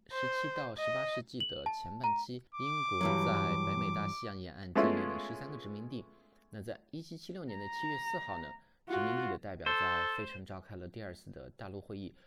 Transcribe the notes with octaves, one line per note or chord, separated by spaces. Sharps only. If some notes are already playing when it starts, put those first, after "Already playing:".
C5
D#5
F#7
A5
A#5
D6
G2 E3 F#3
G#3 A3 B3 C#4 E4 F4
A#5
F4 F#4
A4 C5